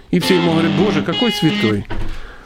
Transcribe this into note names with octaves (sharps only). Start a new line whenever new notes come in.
C4 A4
G2 E4
G#4
G#3